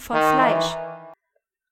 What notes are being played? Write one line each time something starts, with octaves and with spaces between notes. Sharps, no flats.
D#3
E3